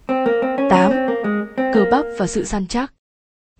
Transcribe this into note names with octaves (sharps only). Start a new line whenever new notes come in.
C4
A#3
C4
C#4
C#4
C4
A#3
G#3
C4
A#3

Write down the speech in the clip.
8. Cơ bắp và sự săn chắc.